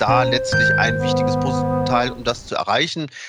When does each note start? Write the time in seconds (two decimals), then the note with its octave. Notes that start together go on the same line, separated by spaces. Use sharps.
0.08 B2 C#4 C5 A#5
0.52 G#2 D#3 A#4 G6
0.95 B3